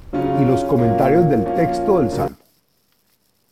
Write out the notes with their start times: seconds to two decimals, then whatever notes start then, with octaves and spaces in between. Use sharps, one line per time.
0.13 C#3 F#3 C#4 F4
0.79 A#2 F#3 A#3
1.46 F3 A#3 C#4 F4
2.12 C#3 F#3 A#3